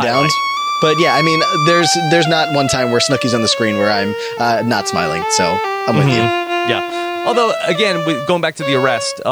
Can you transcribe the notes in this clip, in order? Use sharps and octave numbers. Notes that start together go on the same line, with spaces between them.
C#6
D6
C#6
D6
G5
F5
E5
D5
C#5
A#4
A4
G4
A4
G4
F4
F4
F4
E5
D5
C#5